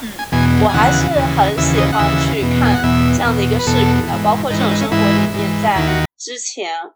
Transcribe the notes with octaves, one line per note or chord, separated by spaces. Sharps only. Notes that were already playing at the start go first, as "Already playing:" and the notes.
G#5
E2 B2 G#5
G#5
D#2 C#3 E3 F#5
D#2 C#3 E3
D#2 C#3 E3 E5
D#5
F#5
D#2 C#3 E3 E5
E2 B2
G#5
F#5
E2 B2 E5
E2 B2
B4
E2 B2 A4
G#2 E3
G#2 E3 D#4
C#4
D#4
C#4
G#2 E3 E4
G#2 E3
D#2 D#3 E4
F#4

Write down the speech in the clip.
嗯，我还是很喜欢去看这样的一个视频的，包括这种生活理念在。之前